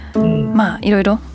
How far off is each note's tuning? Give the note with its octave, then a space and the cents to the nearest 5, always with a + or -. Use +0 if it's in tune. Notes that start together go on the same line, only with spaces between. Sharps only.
A3 -20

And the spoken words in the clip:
うん。まあいろいろ